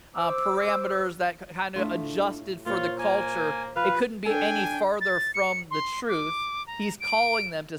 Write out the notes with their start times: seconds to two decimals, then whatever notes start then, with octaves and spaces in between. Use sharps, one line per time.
0.14 C5 D6 E6
1.76 A2 A3 D4 F4
2.66 A#2 F4 C5 C#5
2.99 A#3 G#5
3.76 F3 B4 F5
4.26 D4 A4 G5 G#5
5.01 A6
5.34 C#7
5.71 C6
6.08 D6
6.67 A#5
7.00 D7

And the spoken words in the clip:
uh, parameters that kind of adjusted for the culture, it couldn't be any farther from the truth. He's calling them to